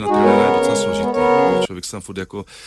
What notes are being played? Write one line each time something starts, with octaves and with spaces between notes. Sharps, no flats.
G#4
G#3 D#4 F#4
B3 A#4 C#5
C#3
C#3
G#3
G#3
B3
B3 A#4 C#5
C#3
F#3